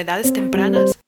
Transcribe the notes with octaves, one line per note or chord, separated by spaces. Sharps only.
C4
G3
C5